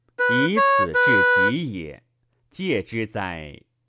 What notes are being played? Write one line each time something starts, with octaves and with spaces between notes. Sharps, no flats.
B4
C#5
B4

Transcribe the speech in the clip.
以此至极也。戒之哉！